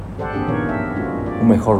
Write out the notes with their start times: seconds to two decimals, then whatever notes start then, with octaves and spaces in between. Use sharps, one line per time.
0.18 G4 A4 C5 D5 F#5
0.33 A#3 C4 D4 G4 G#4
0.48 A#2 D#3 F3 B3 A#4 C#5
0.69 E5
0.96 G#3 C#4 F4 F#4
1.26 D5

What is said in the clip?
un mejor